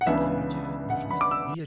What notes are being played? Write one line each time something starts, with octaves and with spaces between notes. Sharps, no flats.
F#5
C#2 C#3 E3 B3 D4 E5
F#5
B5
D6
E6